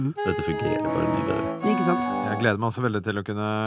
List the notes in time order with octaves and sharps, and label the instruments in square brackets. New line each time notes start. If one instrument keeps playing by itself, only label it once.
[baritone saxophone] G#4
[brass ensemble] D#4
[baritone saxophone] E3 [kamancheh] C#4
[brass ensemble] A2
[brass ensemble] F#3 [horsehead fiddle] B3 [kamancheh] C#5 F#5
[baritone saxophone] G2 [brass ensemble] D3 G#5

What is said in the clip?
Dette fungerer bare mye bedre. Ikke sant? Jeg gleder meg også veldig til å kunne